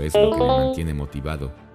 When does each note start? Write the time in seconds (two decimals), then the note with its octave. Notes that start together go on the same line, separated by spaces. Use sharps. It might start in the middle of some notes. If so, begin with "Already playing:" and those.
0.15 G#3
0.23 A3
0.32 E4
0.40 B3
0.49 C4